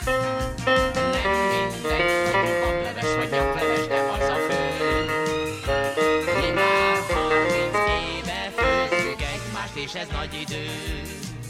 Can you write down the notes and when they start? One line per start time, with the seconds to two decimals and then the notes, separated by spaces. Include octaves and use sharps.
0.07 C4
0.67 C4
0.96 C4
1.24 G3
1.84 D#3
1.99 F3
2.34 G3
2.43 F3
3.03 D#3
3.32 C#3
3.61 D#3
3.90 C#3
4.20 C#3
4.35 D#3
4.49 C#3
4.80 D#3
5.08 D#3
5.68 C#3
5.97 D#3
6.27 F3
6.35 G3
6.42 F3
6.56 G3
7.09 F3
7.15 D#3
7.30 D#3
7.45 F3
7.74 G#3
8.58 A#3
8.63 C4
8.91 F3